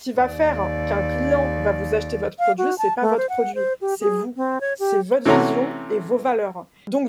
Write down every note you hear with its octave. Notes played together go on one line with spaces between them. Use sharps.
D#2 D5
F5
F#4
A5
A3
C5
F#5
C5
G4
G#4
C4
C#5
G4
C3 E3 A3 C#4 F#4 A#5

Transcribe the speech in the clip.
qui va faire qu'un client va vous acheter votre produit, c'est pas votre produit, c'est vous. C'est votre vision et vos valeurs. Donc,